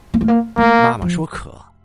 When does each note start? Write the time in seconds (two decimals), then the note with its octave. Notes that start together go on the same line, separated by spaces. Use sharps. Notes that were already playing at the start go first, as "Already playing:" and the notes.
0.14 A#3
0.21 A3
0.28 A#3
0.57 A3 A#3
1.02 F3